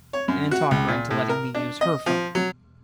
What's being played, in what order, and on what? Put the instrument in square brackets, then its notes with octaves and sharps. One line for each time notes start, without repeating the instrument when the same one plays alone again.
[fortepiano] C#5
F#2
F#4
C#2
A#2
A2
A#4
D4
D#5
F3
F#3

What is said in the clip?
and talk her into letting me use her phone.